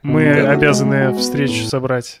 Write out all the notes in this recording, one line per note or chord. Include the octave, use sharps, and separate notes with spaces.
B2
D4
A3
F#4
G#3
G#3
F#4
B3
B3
A2